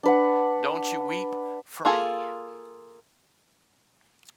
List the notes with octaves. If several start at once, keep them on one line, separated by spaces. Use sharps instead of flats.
D4 B4 F#5
A#3 F4 G#4 A4